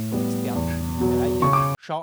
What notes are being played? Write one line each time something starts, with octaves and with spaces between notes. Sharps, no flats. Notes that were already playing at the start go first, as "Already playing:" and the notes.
Already playing: A2
G3 B3
E2
B2 F#3 B3
C#3 C#6
D6